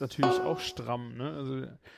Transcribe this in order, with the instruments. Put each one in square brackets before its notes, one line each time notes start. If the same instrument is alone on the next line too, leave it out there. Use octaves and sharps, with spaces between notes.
[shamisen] F#4